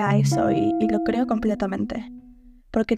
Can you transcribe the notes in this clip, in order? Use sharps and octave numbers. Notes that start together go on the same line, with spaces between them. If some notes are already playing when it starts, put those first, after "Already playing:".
C#3 G#3
E4 F5
B3